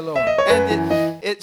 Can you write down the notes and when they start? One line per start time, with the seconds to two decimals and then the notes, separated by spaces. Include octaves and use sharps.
0.16 E5
0.27 D#5
0.38 C#5
0.50 F#2 B4
0.70 E3
0.90 E3 D#5